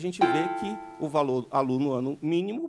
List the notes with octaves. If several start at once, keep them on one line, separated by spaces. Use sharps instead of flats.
E4 F4 A4 G5